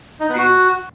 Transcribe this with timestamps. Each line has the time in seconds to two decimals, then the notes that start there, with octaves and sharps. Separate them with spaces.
0.20 D#4
0.29 B3
0.38 F#4